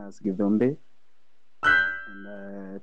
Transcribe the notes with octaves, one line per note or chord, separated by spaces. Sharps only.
E6 F#6 G6 B6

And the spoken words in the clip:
as Githombe, and uh,